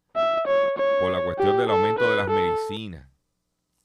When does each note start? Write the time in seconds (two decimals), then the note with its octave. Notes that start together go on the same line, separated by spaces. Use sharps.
0.17 E5
0.47 C#5
0.77 C#5
1.38 G4
1.69 A4
1.99 B4
2.30 A4